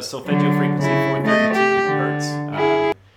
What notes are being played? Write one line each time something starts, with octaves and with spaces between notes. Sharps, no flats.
D3 F#3
C#3 E4
A3 D#5
G4
D3
E4 G#4